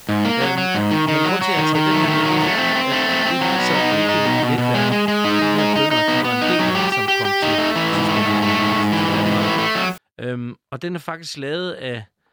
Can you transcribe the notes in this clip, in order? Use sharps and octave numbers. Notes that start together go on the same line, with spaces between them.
G#2
A#3
F#3
F#3
G#2
D#3
D#3
F#3
F#3
D#3
D#3
A3
D#3
F#3
A3
C4
C4
A3
C4
C4
F#3
B3
D#4
G#3
D#4
B2
B2
B2
G#3
G#3
G#3
D#4
G#3
D#4
D#4
D#4
B3
B3
D#4
F#3
G4
G4
G4
G4
D#4
A3
E3
G#2
A3
G#2
A3
G#2
G#2
E3
G#2
E3
A3
A3
F#3